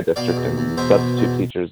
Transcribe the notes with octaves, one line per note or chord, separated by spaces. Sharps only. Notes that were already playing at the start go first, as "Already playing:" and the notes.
B2 D5 F5
E2
E2
B2 C5 E5
B2
E2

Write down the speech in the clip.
district, and substitute teachers